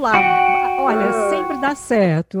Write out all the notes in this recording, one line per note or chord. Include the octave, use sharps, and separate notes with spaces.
F#4 F#5 G5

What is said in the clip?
lá. Olha, sempre dá certo.